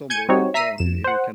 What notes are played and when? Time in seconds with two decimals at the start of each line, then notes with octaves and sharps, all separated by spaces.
0.10 G#5 G6 G#6 C#7 D#7
0.29 G3 C4 D#4 F#4 C#5
0.54 E5 A#5 B6 C7 D#7
0.78 F2 E7
1.04 C5 F#5